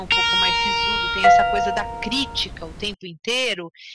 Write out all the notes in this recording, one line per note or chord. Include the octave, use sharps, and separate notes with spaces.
A#4
B4 F5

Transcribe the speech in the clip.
um pouco mais sisudo tem essa coisa da crítica o tempo inteiro